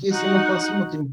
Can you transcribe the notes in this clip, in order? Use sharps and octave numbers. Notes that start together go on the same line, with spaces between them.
D#4 F#4 F#5